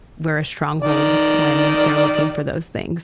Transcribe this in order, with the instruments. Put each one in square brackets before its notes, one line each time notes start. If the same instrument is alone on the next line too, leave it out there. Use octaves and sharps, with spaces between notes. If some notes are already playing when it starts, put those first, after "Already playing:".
[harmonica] D#3 D5